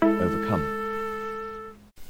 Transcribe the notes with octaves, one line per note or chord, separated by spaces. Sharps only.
G#3 E4 A4